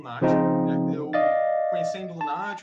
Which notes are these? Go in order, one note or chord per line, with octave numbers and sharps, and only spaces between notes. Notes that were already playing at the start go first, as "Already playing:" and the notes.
C#3 F3 C4 D#4
D5 D#5 F5 A6
A5